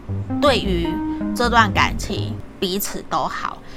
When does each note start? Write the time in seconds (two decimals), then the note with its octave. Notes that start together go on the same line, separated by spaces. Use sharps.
0.09 G2
0.30 C4
0.46 E2
0.65 A#1
0.85 D#4
1.21 G#3
1.44 B1
1.59 G#2
1.74 E2
1.88 F#1
2.17 G#2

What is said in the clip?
对于。这段感情彼此都好，